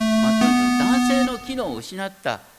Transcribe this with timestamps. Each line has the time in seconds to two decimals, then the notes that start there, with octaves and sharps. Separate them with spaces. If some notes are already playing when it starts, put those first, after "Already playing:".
Already playing: A3
0.41 B3